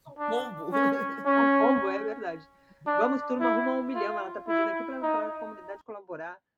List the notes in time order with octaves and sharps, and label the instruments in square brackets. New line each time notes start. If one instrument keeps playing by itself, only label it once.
[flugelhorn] D4
C#4
C#4
D4
E4
F4
E4
D#4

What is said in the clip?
Um combo. É um combo, é verdade. Vamos, turma, rumo a um milhão. Ela está pedindo aqui para a comunidade colaborar,